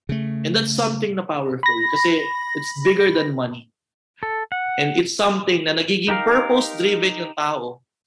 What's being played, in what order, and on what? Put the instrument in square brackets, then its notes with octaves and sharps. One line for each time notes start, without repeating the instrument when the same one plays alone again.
[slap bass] C#3 A3
[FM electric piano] B5 A#6
[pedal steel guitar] A4
F#5
D#4 G4 A#4 F5